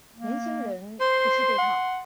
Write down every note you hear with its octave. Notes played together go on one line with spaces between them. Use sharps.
A#3
C5 C6
F#5